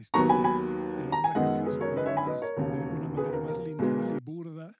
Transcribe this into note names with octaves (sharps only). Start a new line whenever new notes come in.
D#2 D#3 F#3 B3 A#5 C#6
G#5 B5
G#5 B5
A#5
G#5
F#2 D#3 G#3 B3 D#5 F#5
G#4 B4
A#4 C#5
B4 D#5
C#5 E5
G#5 B5
B4 D#5
A#4 C#5
E1 D#2 C#3
G#4 B4
B4
A#4
A#4
B1 B2 G#3 B3